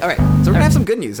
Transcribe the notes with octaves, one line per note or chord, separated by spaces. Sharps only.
G1 D2 B3